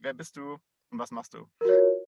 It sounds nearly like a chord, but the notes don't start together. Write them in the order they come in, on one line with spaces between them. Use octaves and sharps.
A#4 F#4 C#5 F4